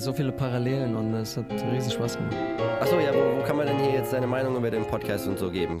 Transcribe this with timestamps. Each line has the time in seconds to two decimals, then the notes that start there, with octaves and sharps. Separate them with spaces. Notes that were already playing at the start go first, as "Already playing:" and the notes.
Already playing: C#4 F4
0.14 C3
0.41 C3
0.68 C3 C4 E4
0.95 C3
1.09 A#3
1.23 C3
1.49 C3 G#3 C4
1.77 C3
1.90 A#3
2.04 F3
2.31 F3 E4 G4
2.58 A#2 A#4 C#5
2.85 F3 G#4 C5
3.12 F3 A#4 C#5
3.40 A#2
3.66 A#2 F4 G#4
3.94 A#2
4.22 A#2
4.48 F3
4.75 F3 F4 G#4
5.03 F3 C4 E4
5.30 F3 A#3
5.57 F3 F4 G#4